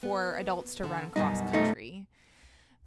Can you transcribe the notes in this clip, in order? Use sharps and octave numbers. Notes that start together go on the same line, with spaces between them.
B3
D3
F#2 B2 G3 D#4
A3 D#4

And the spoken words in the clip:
for adults to run cross country